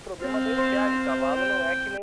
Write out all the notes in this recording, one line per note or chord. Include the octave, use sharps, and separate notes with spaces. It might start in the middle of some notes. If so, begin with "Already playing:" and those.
C4 F5
C5
G5